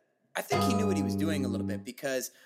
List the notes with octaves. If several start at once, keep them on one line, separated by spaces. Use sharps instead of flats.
G2 G#4 F5